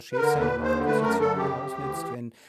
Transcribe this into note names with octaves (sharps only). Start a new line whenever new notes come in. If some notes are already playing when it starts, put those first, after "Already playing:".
B4
D3 A#4
D#2
B4
D#2
C5
D3
A3 B4
F#2 A#4
F#2 A4
C#3 G4
C3
D2
E3